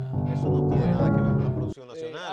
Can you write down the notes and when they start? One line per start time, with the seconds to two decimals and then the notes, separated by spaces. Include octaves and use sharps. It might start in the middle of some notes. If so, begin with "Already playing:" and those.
Already playing: C3
0.13 G1
0.42 F#2 D3 F#3 B3
0.71 A#1 C#3
0.85 F3
0.99 G#2 D#3 E3 G#3 C#4
1.13 C#3
1.28 F#2 C#3
1.47 C3
1.56 D#4